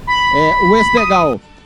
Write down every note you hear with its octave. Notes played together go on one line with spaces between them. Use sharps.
B5
B5
D#6